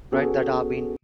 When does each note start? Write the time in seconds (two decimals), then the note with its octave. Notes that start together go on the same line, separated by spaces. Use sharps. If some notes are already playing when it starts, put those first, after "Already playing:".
0.12 B3 C#4 F#4 G#4 A4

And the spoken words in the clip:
right, that are being